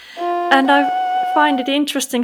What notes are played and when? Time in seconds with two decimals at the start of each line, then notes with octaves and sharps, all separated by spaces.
0.19 F4
0.68 F#5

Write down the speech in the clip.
and I find it interesting.